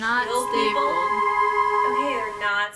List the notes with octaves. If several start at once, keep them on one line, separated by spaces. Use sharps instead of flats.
G#4 B5 C6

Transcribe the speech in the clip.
not people. stapled. Okay, they're not